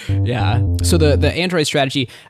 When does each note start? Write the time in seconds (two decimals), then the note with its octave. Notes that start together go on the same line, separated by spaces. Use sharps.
0.09 G2
0.40 G2
0.53 G2
0.67 F2
0.80 F2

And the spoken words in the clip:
yeah. So the the Android strategy,